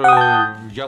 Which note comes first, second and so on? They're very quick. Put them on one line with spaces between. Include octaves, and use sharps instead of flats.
F#5 D#6 G5 A5 G6